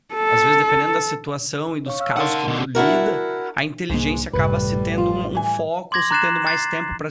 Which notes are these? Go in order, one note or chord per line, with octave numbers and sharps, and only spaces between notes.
A4
C#5 F5 C#6
F5 E6 F6
D#4 A#4 F#5 A5 C6
B2 D3
D4 E4 F#4 A#4
C2 G#2 G#3 A#3
A1 F#2 A2 C3 G3 B4
F4
E3 G#5
C6 D6 G#6 A#6 F#7
A#5 D6 F#6 A6 C7 E7
F#6 A6 C7
A6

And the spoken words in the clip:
às vezes, dependendo da situação e dos casos que tu lida, a inteligência acaba se tendo um, um foco, se tendo mais tempo para